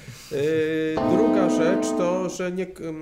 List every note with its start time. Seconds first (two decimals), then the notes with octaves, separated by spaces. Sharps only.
0.97 A3 B3 C4 D#4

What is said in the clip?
Yy, druga rzecz to, że nie,